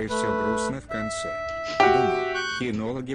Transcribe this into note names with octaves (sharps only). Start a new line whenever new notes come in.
A3 B4
E5
F#4 G4
C#6 F#6 G6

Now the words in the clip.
и все грустно в конце. Думал, кинологи